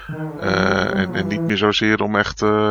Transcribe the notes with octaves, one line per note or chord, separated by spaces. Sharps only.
D#3
D3
E3
F3
F#3
G3
G3
G3
F#3
F3
E3